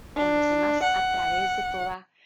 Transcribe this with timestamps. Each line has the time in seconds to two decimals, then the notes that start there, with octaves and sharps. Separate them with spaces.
0.17 D4
0.83 F#5